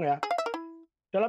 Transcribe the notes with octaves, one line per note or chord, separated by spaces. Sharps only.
G#4
F5
E5
A#4
E4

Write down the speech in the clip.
ya dalam